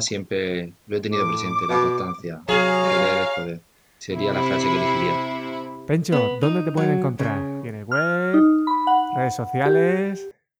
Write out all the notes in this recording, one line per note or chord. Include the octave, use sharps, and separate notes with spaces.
A2 D6
B2
C3 F#3 G#4 C#5 F5 G#5 A#5
G3
C3 E4
B3
D#4
F#3
C#3
F6
D#4
B5
F#5
G4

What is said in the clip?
siempre lo he tenido presente, la constancia. Querer es poder. Sería la frase que elegiría. Pencho, ¿dónde te pueden encontrar? ¿Tienes web? Redes sociales,